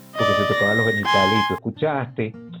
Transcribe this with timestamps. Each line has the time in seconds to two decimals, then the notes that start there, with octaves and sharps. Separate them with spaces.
0.15 D5 D#5
0.54 A#6
1.06 G#5 C6